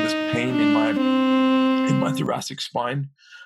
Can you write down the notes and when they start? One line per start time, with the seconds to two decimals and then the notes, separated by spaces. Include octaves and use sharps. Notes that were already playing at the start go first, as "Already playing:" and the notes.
Already playing: D#4
0.50 D4
1.02 C4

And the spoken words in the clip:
this pain in my in my thoracic spine